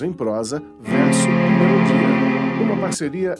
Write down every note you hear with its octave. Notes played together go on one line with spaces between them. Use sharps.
C#3 F3 A3 C4 G4